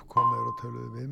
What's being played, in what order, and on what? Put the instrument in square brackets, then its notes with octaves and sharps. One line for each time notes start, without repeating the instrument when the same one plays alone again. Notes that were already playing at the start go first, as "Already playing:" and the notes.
[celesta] C6